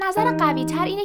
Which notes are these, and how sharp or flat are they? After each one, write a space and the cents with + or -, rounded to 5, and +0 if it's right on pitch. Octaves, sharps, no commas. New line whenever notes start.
E3 +0 D#4 +15 G4 +0